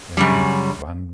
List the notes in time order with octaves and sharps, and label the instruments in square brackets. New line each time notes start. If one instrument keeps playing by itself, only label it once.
[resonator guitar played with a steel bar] F#2 C#3 G3